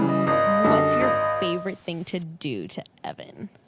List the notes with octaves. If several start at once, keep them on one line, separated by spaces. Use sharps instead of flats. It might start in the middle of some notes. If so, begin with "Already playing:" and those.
Already playing: C#3 E3 G3
D#5
G#1 D#5
F#2 D3 G3
G#1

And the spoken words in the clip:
what's your favorite thing to do to Evan?